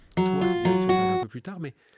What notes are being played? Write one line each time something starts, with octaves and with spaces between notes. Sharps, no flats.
F#3
F4
F#3
F#4